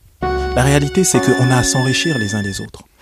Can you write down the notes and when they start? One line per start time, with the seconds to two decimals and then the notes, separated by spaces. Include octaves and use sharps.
0.22 C#2 F#4 F#5
1.14 C#4 F#4 A6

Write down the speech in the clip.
La réalité, c'est qu'on a à s'enrichir les uns des autres.